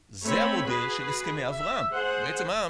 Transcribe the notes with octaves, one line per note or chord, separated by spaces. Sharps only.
A3 C4 C#5 B5
F#4 G#4 B4
E5
G#4 C5 F#5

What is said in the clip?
זה המודל של הסכמי אברהם. בעצם מה,